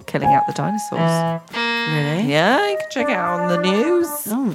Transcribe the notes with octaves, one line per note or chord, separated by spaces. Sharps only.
G#5
E3
A#3
D#5
D4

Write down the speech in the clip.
killing out the dinosaurs. Really? Yeah, you can check it out on the news. Oh,